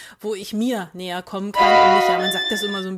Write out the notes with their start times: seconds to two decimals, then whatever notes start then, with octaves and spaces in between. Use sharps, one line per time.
1.55 F#4 D#5 F5 B5
2.20 A6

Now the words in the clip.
wo ich mir näher kommen kann, um mich, ja, man sagt das immer so ein